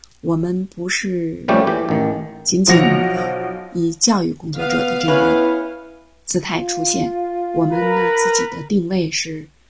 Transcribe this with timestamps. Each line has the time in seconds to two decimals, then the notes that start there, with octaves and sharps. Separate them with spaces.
1.48 A#2 F3 G3 A3 C#4 G4
1.67 E3 G4
1.89 A1 D#3
2.67 B1 F3 F#4 A#6 C#7 F7
4.58 B3 F5
5.08 B3 C#4 E4 B4
6.47 F4
7.73 A#4 B4 A#5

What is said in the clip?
我们不是仅仅啊以教育工作者的这个姿态出现，我们呢自己的定位是